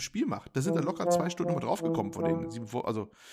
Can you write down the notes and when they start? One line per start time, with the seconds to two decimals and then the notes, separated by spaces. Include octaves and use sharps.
0.66 E3
1.04 F3
1.42 F3
1.81 E3
2.20 E3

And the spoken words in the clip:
Spiel macht. Da sind da locker zwei Stunden mal draufgekommen von denen. Also,